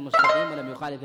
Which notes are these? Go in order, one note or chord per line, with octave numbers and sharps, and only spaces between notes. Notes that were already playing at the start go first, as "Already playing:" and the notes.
E5
F6
C6
D#5